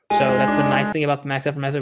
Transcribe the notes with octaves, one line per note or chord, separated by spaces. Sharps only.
G#3 G#5
G#3
D4
G#3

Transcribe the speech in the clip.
So that's the nice thing about the max effort method.